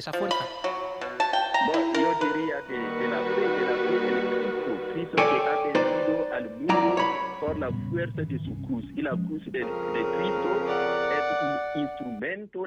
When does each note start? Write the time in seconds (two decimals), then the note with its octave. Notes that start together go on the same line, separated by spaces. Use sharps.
0.13 F3
0.31 B5
0.64 F#3
1.01 B2
1.20 A5
1.33 G5
1.54 A#5
1.74 E4
1.94 A#4
2.21 B4
2.70 D#3 G3 A#3 F#4 B4
5.18 A4 C#5 D5 G5 G#5
5.75 D#4 B4 C5 D5
6.69 F#2 E4 D5 A#5
6.97 C#5 B5
7.47 E1 E2 G2 C#4
7.69 A#2 C#3 G3 B3
8.15 G2 D#3 E3
8.43 G1 C2 C#4
8.83 C#4
9.11 F3 G#3
9.60 F2 C#3 A#4
10.67 D5 F#5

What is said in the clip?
esa fuerza? Bueno, yo diría de, la fe, de la fe en Cristo, Cristo que ha vencido al mundo por la fuerza de su cruz y la cruz de Cristo es un instrumento,